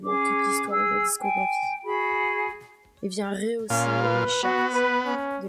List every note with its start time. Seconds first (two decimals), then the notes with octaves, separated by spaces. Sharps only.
0.04 C#4 G#4 D6
0.70 G#4 E6
1.19 G5 G#5
1.84 F#4 G#4 B5
3.70 A#2 C#4 F4
4.02 B4
4.43 B3 F#4
4.73 B4
5.06 C#4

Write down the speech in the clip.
dans toute l'histoire de la discographie et vient rehausser les charts de